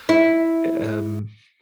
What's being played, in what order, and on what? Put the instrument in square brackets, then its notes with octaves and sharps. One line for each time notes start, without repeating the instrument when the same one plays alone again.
[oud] E4